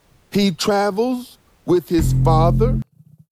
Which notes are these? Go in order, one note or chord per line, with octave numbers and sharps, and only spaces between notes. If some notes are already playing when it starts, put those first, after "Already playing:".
F1 A3